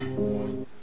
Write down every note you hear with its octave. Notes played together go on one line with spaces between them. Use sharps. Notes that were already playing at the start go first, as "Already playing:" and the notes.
Already playing: C3
G#3